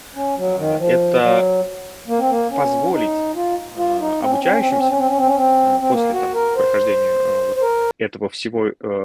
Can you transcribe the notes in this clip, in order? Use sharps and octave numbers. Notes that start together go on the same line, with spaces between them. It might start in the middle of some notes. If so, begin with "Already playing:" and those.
C#4
F#3
D#3
F3
F#3
A#3
C4
A#3
C#4
D#4
F4
F4
D#4
C4
C#4
C4
C#4
C4
C#4
C4
C#4
C4
C#4
C4
C#4
C4
C4
A#3
F#4
A#4
C5
C5
A#4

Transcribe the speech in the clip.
Это позволить обучающимся а, после там, прохождения а, вот этого всего